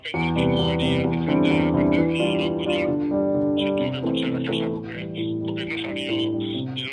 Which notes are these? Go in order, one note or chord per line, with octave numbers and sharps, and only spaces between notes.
E2
C3 G3 B3
E2
C3 G3 B3
E2
D3 G3 C4 E4
E2
D3 G3 C4 E4
E3
G3 D4 F4
E3
G3 D4 F4
D3
G3 D4
D3
G3 D4
C3
E3 A3 C4
C3
E3 A3 C4
A2
E3 G3
A2
E3 G3
A2
G3 D4
A2
G3 D4
C3